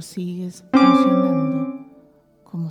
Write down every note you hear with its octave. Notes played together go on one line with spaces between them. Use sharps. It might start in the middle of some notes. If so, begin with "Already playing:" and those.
C4 C#4 D6